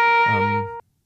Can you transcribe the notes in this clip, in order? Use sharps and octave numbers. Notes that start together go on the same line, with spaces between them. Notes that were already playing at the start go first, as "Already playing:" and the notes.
Already playing: A#4